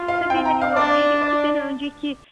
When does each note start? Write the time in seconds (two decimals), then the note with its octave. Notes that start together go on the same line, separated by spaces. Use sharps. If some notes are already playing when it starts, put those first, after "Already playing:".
Already playing: F4
0.08 F5
0.30 C4 G5
0.45 A#5
0.62 F5
0.76 D4 D5
1.21 D5